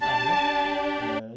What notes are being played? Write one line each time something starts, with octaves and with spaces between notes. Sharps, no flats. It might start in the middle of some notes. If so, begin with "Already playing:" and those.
Already playing: D4 G4 A5